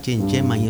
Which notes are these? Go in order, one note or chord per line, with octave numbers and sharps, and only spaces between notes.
G2